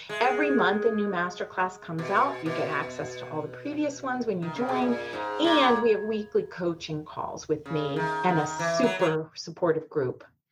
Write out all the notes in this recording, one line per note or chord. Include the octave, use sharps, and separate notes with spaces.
G#3
B2
B2
D#3
C#3
B2
A#2
G#2
A#2
C#3
D#3
D#3
E3
F#3
F#3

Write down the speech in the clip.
Every month, a new master class comes out. You get access to all the previous ones when you join, and we have weekly coaching calls with me and a super supportive group